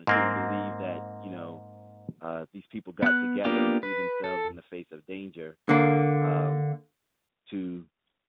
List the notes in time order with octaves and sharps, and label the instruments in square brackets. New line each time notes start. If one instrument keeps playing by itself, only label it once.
[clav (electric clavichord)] G#2 A#3 C4
[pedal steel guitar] B3 F#6
A#3 B3 D4 F4 G4
B4
A4
[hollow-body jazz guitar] D3 A#3